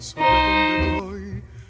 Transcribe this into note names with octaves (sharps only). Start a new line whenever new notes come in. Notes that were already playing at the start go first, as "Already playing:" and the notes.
D#4 C5